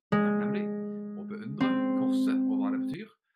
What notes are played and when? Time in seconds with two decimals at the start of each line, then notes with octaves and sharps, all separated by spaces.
0.12 G#3
1.60 C4